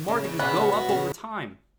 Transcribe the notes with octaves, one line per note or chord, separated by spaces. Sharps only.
C#3
C#3
C#3 B3
F#4
F#4
C#3